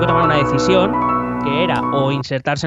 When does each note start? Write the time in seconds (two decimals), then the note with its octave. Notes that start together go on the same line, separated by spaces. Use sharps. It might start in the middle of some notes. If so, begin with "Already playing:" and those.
Already playing: B1 B2 B3 E4 E6 F#6
0.09 C#6
0.23 E6
0.34 C#6
0.93 B5
1.02 C#6
1.09 E6
1.83 C#6